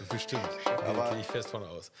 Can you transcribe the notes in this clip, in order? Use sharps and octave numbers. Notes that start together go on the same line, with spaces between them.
A3
A3
G3
G3
F3
G3
A3
G3
G3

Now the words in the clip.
Bestimmt. Aber- Da gehe ich fest von aus.